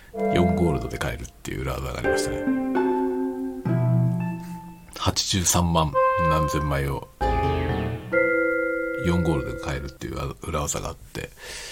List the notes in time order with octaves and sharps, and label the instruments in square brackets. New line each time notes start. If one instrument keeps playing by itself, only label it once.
[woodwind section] E3 G3 [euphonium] A4 [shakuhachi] F5
[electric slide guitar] D4 A4 C5 [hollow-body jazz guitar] G4
[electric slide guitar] C4
[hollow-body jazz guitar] F#4 A5
[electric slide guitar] B2 [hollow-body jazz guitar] F3 E4
[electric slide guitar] A5
[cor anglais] C5
[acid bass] A1 [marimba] E2 [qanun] C3 G#4 D5
[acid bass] C3 [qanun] A3 D#4
[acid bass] A#2 [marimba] F#3
[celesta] E4 B4 C5 F6 B6 C7